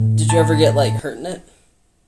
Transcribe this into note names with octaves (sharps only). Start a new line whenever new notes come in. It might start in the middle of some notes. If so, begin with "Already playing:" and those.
Already playing: A2 A3
A5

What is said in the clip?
Did you ever get like hurt in it?